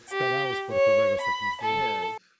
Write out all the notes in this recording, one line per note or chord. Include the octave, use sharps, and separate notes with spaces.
G4
C#5
B5
A4